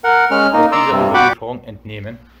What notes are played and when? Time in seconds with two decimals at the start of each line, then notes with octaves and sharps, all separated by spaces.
0.04 A#4 F#5
0.31 G#3 C#4 F6
0.53 A#3 D#4
0.72 D5 A#5 C6 E6
0.92 G2 C3 G3
1.14 F#4 D5 F#5 G5 B5 D6